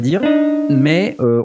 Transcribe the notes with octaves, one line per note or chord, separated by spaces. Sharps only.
D4 D#4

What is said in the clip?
dire, mais euh,